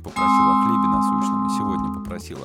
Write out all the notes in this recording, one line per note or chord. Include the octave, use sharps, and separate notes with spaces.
G#3 C4 G#5 C6 D#6 E6